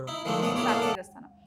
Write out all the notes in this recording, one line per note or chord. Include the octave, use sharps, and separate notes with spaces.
D#4 E4
D#3 F3 G#3 A3 D4 D#4
B1 B3 D5 F#5 D#6
G3 D#4 E4 C#5 D5
A#3 C#4 G#4 A4 F#5 A5
A4 D5 F#5 D6